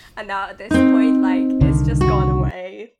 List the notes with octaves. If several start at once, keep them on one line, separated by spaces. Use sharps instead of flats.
C4 D#4
C2 D3 D#3
F#4